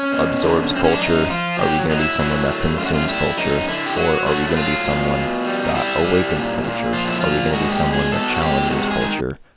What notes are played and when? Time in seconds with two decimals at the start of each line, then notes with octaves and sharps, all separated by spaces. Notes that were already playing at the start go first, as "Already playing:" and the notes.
Already playing: C#4
0.12 B2
0.42 D3
0.72 F#2 C4
0.84 C#4
0.92 D4
1.00 F#2 D#4
1.30 F3 F4
1.59 F#3 G4
1.90 F#3 D#4
1.99 E4
2.19 F#3 E4
2.49 A3
2.78 F#2 F4
2.86 F#4
2.94 F4
3.08 G3 E4
3.38 F#2 D#4
3.67 D3 E4
3.86 G4
3.97 F#3 F#4
4.26 A3 F#4
4.49 E4
4.56 F#3 F4
4.86 B2
5.15 B2
5.45 G3
5.64 D#4
5.75 G3 E4
6.04 G3
6.34 A#2
6.64 A#2
6.93 F3 F4
7.07 E4
7.21 A#2 F4
7.53 G#3 F#4
7.72 G4
7.82 B2
7.92 G#4
8.12 B2 A4
8.30 F#4
8.41 G#3 G4
8.71 C3 F#4
8.90 G#4
9.01 D#3